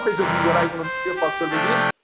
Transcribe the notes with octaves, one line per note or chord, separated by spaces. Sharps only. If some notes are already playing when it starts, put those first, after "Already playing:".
Already playing: A#4
F2 C3 E3 G3
C5
G4
C3 F3 A3 D4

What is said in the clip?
به جز اون دوره اون رو فاکتور بگیریم.